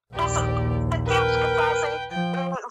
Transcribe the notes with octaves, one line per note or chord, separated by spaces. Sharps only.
A#1 D#2 G4 D5
A#4 B4 G5
F3 G5